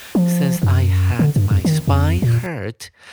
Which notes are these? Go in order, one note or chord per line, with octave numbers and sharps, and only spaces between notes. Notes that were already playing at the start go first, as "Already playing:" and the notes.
F3
F#2
D3
G2
F2
D#3
F2
A#2